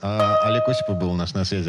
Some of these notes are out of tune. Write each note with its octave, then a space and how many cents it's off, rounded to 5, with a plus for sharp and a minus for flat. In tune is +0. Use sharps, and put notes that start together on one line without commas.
D#5 +10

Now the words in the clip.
А, Олег Осипов был у нас на связи.